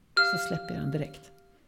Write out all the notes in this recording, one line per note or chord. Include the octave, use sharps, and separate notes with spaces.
G4 F5 F6